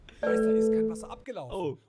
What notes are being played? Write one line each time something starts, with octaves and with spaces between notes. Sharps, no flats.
A3 B4 D5